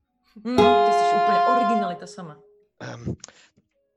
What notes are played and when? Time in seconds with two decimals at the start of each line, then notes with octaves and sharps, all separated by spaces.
0.58 G#4 F5 C6